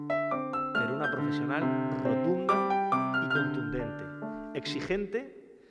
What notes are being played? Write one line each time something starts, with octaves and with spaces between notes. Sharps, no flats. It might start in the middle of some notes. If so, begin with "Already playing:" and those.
Already playing: D3
E5
C4 D6
E6
A3 F6
G6
D3
C3
C4
G3 D6
G5
C3 D6
F6
F6
D3 G6
D4
A3
D3